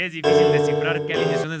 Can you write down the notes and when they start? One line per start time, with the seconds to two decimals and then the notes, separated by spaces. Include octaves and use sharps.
0.24 F#2 D3 E4
1.14 E2 C3 E3